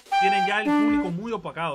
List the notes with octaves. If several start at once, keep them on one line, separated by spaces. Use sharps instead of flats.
G5
D4